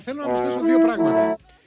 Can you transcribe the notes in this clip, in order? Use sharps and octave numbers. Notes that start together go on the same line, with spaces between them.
B2
E4
F#3 A3 E4